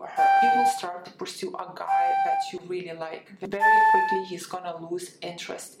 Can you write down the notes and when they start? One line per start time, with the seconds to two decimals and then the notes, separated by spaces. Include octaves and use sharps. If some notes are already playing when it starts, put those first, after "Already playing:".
0.17 G5
1.88 G5
3.60 A5